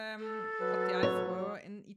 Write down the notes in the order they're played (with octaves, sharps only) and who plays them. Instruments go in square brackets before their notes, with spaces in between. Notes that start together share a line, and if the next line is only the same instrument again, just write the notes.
[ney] A4
[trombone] F#3 [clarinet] B4
[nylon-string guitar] C#5